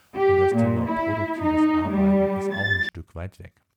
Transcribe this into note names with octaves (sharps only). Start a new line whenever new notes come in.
G4
A#2
E4
D#4
G3
A6